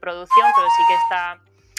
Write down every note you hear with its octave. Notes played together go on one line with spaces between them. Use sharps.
C6
G#5
C#6
A#5